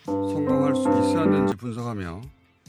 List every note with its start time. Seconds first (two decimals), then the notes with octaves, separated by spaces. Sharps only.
0.08 G2
0.47 C4
0.85 G2
1.25 G3